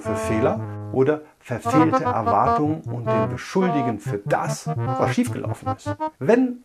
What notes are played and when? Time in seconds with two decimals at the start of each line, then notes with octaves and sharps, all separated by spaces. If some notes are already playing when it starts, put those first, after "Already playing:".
0.04 G2 A3
0.23 F2
0.34 F#2
0.45 G2
0.56 A2
0.65 G#2
1.65 G#2 A#3
1.72 C4
1.76 A#2 B3
1.85 A2
1.92 C4
2.05 G#2 B3
2.25 G2 A#3
2.46 F2 A#3
2.66 A2
2.86 A#2
3.06 B2 A3
3.60 B3
3.66 A#3
4.06 C3
4.26 D3
4.47 D3 A3
4.66 D#3 A#3
4.76 A#2
4.86 B2 C4
5.06 B2
5.27 A2
5.46 A2
5.66 G#2 C4
5.86 G#2 D4
6.00 D#4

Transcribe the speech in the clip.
für Fehler oder verfehlte Erwartungen und dem Beschuldigen für das, was schiefgelaufen ist. Wenn